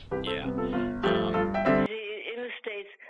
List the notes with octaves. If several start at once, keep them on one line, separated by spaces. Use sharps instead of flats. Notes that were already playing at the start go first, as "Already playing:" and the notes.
C2 G4 B4
A4 C5
C3 G3 B3
F4 A4
G1 F4
G2 F3 A3 G4
G2 F4 A4
E5 G5
D3 G3 C4 E5